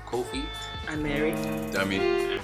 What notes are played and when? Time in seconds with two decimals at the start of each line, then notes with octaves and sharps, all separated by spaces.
0.25 A4
1.05 A2 D#3
1.93 F4 G4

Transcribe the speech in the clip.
Kofi. I'm Mary. Dammy. And